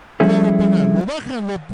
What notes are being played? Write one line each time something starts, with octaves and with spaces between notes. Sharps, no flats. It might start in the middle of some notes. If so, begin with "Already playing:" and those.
F3 G3 C#4 E4 G#4 A4